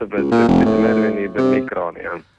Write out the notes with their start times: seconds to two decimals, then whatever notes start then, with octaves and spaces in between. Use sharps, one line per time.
0.16 C#2
0.31 A#2
0.48 F1
0.65 A2
1.38 C3